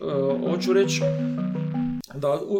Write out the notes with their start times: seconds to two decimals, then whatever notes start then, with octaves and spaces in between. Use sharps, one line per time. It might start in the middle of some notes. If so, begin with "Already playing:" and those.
0.11 F3
0.29 B3
0.46 F#3
0.64 B3
0.84 D#3
1.01 D#3 C#5
1.19 B3
1.38 F#3
1.55 D#3
1.74 B3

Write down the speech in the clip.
Uh, hoću reći da